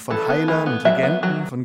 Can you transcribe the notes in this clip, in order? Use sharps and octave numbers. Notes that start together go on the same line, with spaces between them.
E3 A4
B3
E3
B3
F#3 E5
B3
F#3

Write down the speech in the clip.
von Heilern und Legenden, von